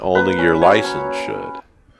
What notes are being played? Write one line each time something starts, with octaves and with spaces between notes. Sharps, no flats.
A#3 B4
C#4
F#3 C#5
C#4